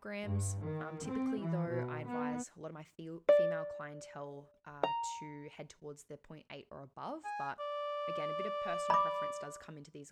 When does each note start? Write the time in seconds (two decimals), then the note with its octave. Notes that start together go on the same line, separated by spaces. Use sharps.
0.25 G2
0.63 D#3
1.07 C4
1.41 E3
1.71 B2
2.09 B3
3.29 D5
4.83 A#5
7.25 G#5
7.60 D5
8.90 B5 D6